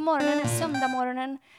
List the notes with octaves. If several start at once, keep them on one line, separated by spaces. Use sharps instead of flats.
D4
A#2
G5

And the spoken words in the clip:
morgonen, den här söndagmorgonen,